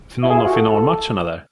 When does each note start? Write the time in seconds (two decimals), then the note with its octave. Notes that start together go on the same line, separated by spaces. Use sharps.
0.23 E4
0.30 G#4
0.38 F4
0.45 F#4
0.53 A4